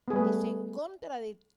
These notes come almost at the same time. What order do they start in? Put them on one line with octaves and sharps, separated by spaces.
B3 G#4 G3 B4 A3